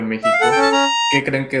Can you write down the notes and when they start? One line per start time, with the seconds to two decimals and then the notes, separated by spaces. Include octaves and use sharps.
0.24 E5
0.33 F5
0.41 A4 F#5
0.52 G5
0.56 C#4
0.62 A5
0.72 C#4 A#5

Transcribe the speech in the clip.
en México, ¿qué creen que